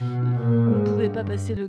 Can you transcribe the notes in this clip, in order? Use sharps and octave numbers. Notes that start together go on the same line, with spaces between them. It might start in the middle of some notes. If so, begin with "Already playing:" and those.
Already playing: B2
A#2
G#2
G2